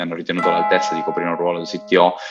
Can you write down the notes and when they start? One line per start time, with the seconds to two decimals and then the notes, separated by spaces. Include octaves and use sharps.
0.38 G#3 E5